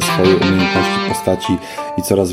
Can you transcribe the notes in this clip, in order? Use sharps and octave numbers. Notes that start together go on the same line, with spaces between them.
F3
E3 G4
F3
F3 A#4
G3
F4
A4
A3
D4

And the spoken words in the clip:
swoje umiejętności postaci i coraz